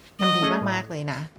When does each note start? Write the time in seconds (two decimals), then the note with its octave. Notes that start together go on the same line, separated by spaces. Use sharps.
0.20 F#3 D#5
0.41 A3 C#4 G#4
0.62 A2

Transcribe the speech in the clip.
มันดีมากๆเลยนะ